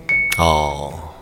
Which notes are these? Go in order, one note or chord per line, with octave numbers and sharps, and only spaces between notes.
C#7